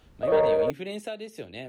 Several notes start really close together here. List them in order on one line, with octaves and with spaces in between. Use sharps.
D#5 C#5 A#4